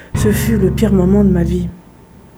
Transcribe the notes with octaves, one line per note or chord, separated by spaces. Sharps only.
C#2 A#2 G#3 A#3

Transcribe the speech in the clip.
ce fut le pire moment de ma vie.